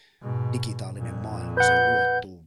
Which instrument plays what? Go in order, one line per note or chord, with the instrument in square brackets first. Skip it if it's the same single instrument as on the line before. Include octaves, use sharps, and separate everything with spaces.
[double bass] G#2 B2
F2 A#2
[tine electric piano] B4 F#5 [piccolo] G6